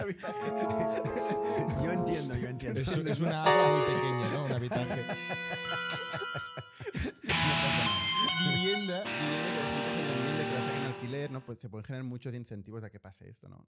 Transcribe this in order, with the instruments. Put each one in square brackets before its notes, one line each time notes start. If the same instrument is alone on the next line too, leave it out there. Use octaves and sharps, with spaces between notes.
[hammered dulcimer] G#4
A2 C#5 F5
A3 E4 A4
G4 G#4 C5 D5
G#2 A3 A#3
G#2 F3
[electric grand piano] F#4 G#4 D5 A#5
[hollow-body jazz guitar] F3 B3 F4 [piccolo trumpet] B4
[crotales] E6 F6
[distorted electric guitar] D#2 E3
C6
F#5
[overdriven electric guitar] A#2 G3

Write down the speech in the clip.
habitaje. yo entiendo, yo entiendo. Es, es una APA muy pequeña, ¿no? Un habitaje. no pasa nada. vivienda, vivienda, que la gente genere vivienda, que la saquen alquiler, ¿no? Pues se pueden generar muchos incentivos a que pase esto, ¿no?